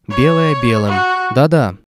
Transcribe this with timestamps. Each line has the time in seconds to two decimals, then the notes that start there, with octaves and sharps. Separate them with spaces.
0.11 C#5
0.87 F#4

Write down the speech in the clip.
белое белым. Да-да,